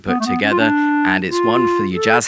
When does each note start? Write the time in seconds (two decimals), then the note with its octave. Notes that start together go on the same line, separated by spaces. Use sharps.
0.08 B3
0.20 A3
0.26 B3
0.42 C#4
0.51 F4
0.59 D4
1.26 F4
1.94 A4